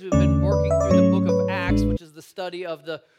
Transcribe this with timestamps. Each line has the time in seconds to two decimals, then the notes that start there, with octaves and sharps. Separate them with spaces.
0.12 E2 D3 A3 C#4 D5
0.52 B4
0.71 E5
0.80 D5
0.90 G#2 F#3 A3 C#4 C#5
1.29 B4
1.68 A1 A2 G#3 D4